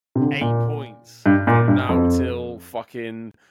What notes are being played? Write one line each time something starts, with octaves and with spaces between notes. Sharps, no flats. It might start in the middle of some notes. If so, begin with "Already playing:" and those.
C3
D3
A#2
G2
A#2
G2
F2